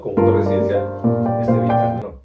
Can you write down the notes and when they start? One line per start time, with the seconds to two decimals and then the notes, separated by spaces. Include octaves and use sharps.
0.17 G2 F4 A#4
0.46 A#4 D5
0.60 G3
0.75 C5 F5
1.04 A#2 A#4 D5
1.26 D5 G5
1.48 A#2 C5 F5
1.69 D5 G5